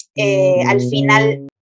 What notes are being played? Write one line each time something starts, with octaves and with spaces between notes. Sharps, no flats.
C#3
B2
C#3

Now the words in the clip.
eh, al final